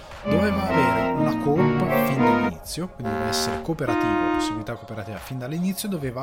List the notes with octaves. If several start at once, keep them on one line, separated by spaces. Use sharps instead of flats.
F2 G#3 D5
F3 C4 D4 A#4 E5
A#2 D#4
A#2 D3 D#3 A#3 F#4 A#4
A#3 G4 C5 C#5 E5
A3 B3 D#4 F4 A#4
D#2
D#4 F4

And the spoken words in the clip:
doveva avere una coop fin dall'inizio, quindi doveva essere cooperativo, possibilità cooperativa fin dall'inizio, doveva